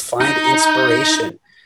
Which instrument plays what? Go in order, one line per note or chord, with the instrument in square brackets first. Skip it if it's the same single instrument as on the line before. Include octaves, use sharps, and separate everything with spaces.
[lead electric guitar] D#4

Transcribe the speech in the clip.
find inspiration.